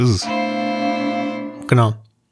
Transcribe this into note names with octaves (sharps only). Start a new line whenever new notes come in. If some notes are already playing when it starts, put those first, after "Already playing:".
B2 A3 D4 E4 C5 F5